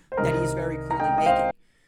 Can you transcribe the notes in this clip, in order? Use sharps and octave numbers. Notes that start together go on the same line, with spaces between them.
C5
C2 C3 D#3 G3 A#4 D#5
A#5
D#5 G5
D#5
C5 F5